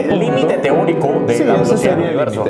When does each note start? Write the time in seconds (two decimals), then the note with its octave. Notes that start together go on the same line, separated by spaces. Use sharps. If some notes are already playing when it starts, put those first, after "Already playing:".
Already playing: F#2 D3 G3 B3
0.27 G#3 C#4 F#4
0.68 D#3 F#3 B3 D4 G4
1.09 D3 F#3 B3
1.49 E2 C#3 F#3 B3
1.90 G#2 D#3 G3 A#3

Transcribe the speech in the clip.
límite- teórico de Sí, la velocidad del universo.